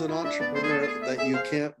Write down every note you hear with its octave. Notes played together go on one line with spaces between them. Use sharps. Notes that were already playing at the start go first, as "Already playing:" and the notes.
Already playing: F4
E4
D4 E5
B3 D5
A3 C5
G#4
A4
F4
G#4
E5
G#4 E5
C5 F5